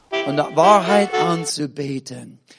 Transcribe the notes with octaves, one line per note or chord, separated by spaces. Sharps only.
E4 G4
E4 G4
F#4 A4
F#4 A4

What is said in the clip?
und der Wahrheit anzubeten.